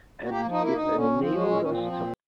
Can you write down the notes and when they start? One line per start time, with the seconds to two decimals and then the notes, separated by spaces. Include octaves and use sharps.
0.25 F#4
0.28 A#3 G4
0.44 F3
0.51 D#4
0.58 A#3 E4
0.73 D2 D#4
0.88 D3
0.96 C#4
1.03 D2
1.18 F3 C4
1.33 G#3 C#4
1.47 A#2 C#4
1.62 A#2 C#4
1.71 C4
1.77 F3
1.86 C4
1.92 A#2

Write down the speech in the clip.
and it enabled us to